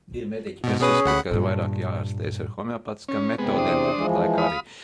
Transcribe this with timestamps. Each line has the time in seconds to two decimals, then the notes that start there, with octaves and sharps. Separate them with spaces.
0.64 G#2 B2
0.81 B2 C#4 G#4 B4 D#6
1.05 D2 F#5 B5
1.31 G2 A#2
3.09 C#4
3.38 E2 C3 G#3 B3 C4
3.58 D4 C5 D#6
3.95 E3 F3 G#3
4.38 F5 B5 D#6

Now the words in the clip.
Ir mediķi, kas uzskata, ka vairāk jārastējas ar homeopātiskām metodēm, tāpat laikā arī